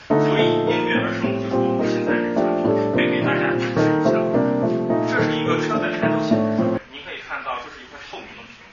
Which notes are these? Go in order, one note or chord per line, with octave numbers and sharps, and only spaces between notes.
D3 A3 D#4 A4
A#2 F3 A3 D#4 A4
F3 A#3 D#4 A#4
A2 F3 C4
A2 G3 C4
A#2 G3 C4 G4
A#2 G3 A#3 D#4
F3 A#3 D4
F3 A3 D4 G4
A2 G3 D4 A4
C3 F3 A#3 D4
C3 D#3 G3 D4 F4
A#2 G3 C4
D#3 A#3 D#4 A4
C3 F3 A3 C4
C3 G3 A#3 D4
C3 F3 A3
A#2 A3 D#4 A4
D#3 A#3 D#4 A4
D#3 A#3 F4 A4
F3 A3 D4
D#3 A3 D#4
A2 A3 D4
A2 F3 C4